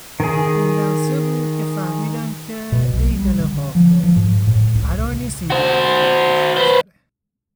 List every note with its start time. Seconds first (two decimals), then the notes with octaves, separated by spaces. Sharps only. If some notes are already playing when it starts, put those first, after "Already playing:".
0.20 D#3 G#4
2.72 B2
2.93 B1
3.19 G3
3.40 D3
3.75 F3
4.03 F3
4.16 G#2
4.47 A2
4.75 C#2
4.99 C3
5.50 F#4 C5
6.57 B4 C5